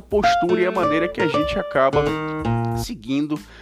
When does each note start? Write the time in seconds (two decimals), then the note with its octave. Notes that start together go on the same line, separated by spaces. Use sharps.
0.23 F5
0.49 A3
0.83 D5
1.20 A#4
1.34 D5
1.93 D3
2.06 D#3
2.45 A#2